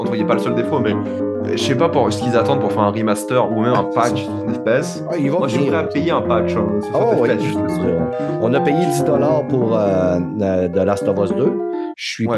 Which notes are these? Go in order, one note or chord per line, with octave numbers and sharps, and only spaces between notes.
G3 B4
F3 D#4
G3 G#4
F3 D#5
G2 G#4
G2 B3
G#2 D4
G2 C5
G2 G#4
B3
G#2
F4
G#2
D5
G2 D#5
G2 D#4
G#2 B4
B2 G5
G#2 B4
D4
G4
D#5
C5
D#4
G#4
D#5
F5
D#4
B4
D#4
G#2 D5
G#2 D#4
B4
B2
F5
D#5
F3 G4
D#3 C5
F3 G4
G3 C5
G3 D#4
F3 G#4
G2 F5
D#5
F2 F4
G2 C5
F2 F4
D5
D#4
G#4
G#5
B4
D#4
G#4
D#4
G#2 D#5
F3 G4
B2 B4
B2 G5
D#5
D3
D#3 F4
F3 B4
F3 G5
D#3 F5
D3 F4
C3 C5
C3
B2 G#5
D3
C3 G4
B3
D3
G3 D#4
F3
B4
D#3 G4
C4
D#4
C4
D5
G4
B4
G4
D3 D5
F3 F4
G3 G#4
G3 F4
F5
D#4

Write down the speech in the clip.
Enfin, il a pas le seul défaut, mais je sais pas pour ce qu'ils attendent pour faire un remaster ou même un patch 60 FPS. Ah, il va Moi, je suis prêt à payer un patch hein, 60 Ah FPS. on a payé 10 pour euh, euh, The Last of Us 2. Je suis Ouais.